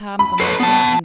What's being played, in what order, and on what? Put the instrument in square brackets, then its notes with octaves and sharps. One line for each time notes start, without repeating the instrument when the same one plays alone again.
[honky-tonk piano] B5
[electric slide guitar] A4 B4 C#5 [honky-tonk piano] C7
[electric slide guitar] B3 A5